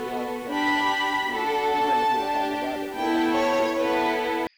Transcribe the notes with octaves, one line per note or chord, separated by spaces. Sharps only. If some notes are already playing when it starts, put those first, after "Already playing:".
Already playing: B3 F#4 A4
D4 G4 B5
D4 F#4 A4
A5
D4 G4
B3 E4 A4 G5
C#5
B3 E4 A4 B4